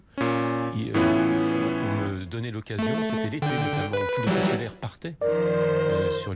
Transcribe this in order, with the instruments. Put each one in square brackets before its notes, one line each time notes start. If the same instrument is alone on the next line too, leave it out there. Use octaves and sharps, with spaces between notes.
[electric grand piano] A#2 C#4
A2 E3 B3 C#4 E4 F4
[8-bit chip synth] A3
D3 G5
B4
E3 F#3 G3
[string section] F#2 D#3 F3 [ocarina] A#4 [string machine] C5 C6 [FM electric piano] D5